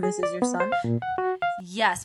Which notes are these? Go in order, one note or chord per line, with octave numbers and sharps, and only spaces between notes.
G#4
D5
B3
C5
F5
A#2
F#5
F#4
F5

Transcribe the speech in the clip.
This is your son. Yes,